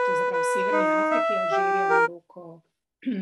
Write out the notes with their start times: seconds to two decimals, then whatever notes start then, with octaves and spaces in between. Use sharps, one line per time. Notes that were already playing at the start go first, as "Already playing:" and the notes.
Already playing: B4
0.33 B4
0.72 D#4
1.11 E5
1.51 G4
1.90 A#4